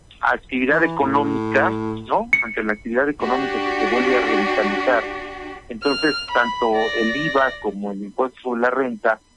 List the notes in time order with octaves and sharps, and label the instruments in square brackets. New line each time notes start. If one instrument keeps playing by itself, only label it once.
[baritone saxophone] E3
A2
[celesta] C#7
[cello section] D4 F#4 G4
[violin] F6
B5
D5 A#6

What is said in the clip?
actividad económica no ante la actividad económica que se vuelve a revitalizar entonces tanto el IVA como el impuesto sobre la renta